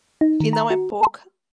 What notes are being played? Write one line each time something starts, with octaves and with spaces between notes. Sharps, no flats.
D#4
D#3
A#5
F#4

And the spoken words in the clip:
E não é pouca.